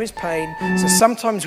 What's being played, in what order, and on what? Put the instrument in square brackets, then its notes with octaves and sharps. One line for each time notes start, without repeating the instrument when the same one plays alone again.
[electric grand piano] A5 A#5
[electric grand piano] F#3 [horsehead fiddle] A5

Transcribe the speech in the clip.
is pain. So sometimes